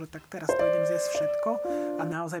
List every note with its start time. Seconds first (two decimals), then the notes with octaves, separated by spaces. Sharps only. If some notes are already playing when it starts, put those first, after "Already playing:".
0.49 C5
0.59 D5
1.15 D5
1.65 F4
1.70 D4